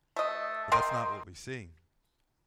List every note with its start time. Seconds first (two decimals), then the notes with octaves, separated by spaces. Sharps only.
0.16 A3 D#5
0.72 A#4 D#5 G5 C6